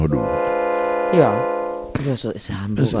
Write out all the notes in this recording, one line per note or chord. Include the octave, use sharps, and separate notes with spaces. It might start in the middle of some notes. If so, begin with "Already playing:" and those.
G#3 D4 F4 B4 C5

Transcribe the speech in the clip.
hallo. Ja. Ja, so ist der Hamburger.